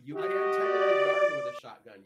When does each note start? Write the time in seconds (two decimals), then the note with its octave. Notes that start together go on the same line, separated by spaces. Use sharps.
0.14 F#4 G4 D#5
0.57 D5